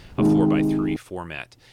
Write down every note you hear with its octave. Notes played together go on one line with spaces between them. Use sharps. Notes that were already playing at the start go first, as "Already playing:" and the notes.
C3 D#3 G#3 D#4